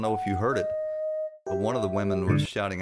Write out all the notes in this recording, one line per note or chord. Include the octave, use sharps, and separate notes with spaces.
F#5
D#5
G4 E5
G#2 D3